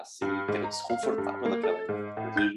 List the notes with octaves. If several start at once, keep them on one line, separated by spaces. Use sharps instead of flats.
G2
G#2
A#5
F5
A3
G2
A#3
A4
G#2
A2
G6